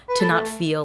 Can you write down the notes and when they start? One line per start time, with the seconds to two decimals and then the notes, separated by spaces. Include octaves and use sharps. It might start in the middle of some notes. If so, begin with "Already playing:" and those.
0.09 B4
0.20 A4
0.31 A3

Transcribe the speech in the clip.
to not feel